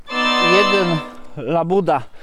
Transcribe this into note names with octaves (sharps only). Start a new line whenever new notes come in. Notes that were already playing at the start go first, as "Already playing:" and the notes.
B3 D#4 D5 C6 E6 A6